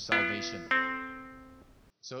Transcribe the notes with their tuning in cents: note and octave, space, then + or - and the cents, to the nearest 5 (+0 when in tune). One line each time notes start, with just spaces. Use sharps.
B3 +0 E4 +45
C4 +0 A4 +0